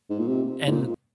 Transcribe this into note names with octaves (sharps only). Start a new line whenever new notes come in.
G#2
A#2
C3
G#2
A#2